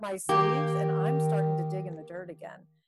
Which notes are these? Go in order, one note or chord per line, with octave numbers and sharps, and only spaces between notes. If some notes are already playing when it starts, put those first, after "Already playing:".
D#3 A#3 G4